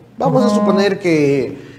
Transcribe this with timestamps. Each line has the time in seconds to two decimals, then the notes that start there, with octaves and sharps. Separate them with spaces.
0.25 E3
0.31 D3
0.38 G#3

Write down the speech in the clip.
vamos a suponer que